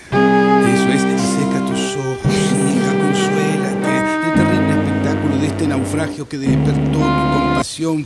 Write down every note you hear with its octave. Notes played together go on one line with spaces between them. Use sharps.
C3 G3 C4 G#4
G4
F4
G4
C3 D#3 G3 G4
G4
D#4
G2 D#3 G#3 C4
D#4
D2 D3 G#3 C4
F4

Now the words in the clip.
Eso es. Y seca tus ojos, hija, consuélate. El terrible espectáculo de este naufragio que despertó tu compasión